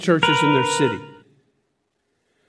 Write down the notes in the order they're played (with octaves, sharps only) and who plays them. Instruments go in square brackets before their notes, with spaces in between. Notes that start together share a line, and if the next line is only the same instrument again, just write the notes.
[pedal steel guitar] A#4 B4